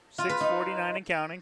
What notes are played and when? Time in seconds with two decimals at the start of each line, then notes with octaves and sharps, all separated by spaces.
0.18 F4
0.29 B4
0.41 D#4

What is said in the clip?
6.49 and counting.